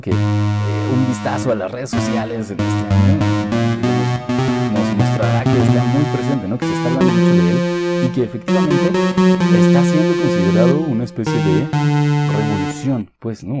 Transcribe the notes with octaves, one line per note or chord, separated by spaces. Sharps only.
G#2
A#2
A2
G#2
G2
G#2
A#2
B2
B2
C3
B2
A2
B2
A#2
C3
B2
A#2
B2
E3
F#3
F3
F#3
F3
F#3
F#3
F3
D#3
D3